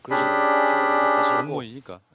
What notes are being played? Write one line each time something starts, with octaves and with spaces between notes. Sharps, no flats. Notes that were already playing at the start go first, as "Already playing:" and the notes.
C#4 D4 G4 G#4 D5 B5